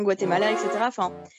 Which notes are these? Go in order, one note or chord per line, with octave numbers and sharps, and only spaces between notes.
D#3 E3 G3 A#3 C#4 E4
A#3 F4 F#4 G#4 C#5 F5
F2 D3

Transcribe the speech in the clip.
au Guatemala, etc. Enfin,